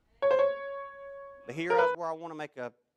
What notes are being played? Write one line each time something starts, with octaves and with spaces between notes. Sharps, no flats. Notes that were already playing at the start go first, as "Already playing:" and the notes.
C#5
C5
C#5
A#4
B4